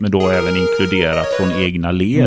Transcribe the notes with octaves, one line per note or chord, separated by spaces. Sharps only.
G#4
A#4
D#5
C#5
B4
C#5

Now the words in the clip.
Men då även inkluderat från egna led.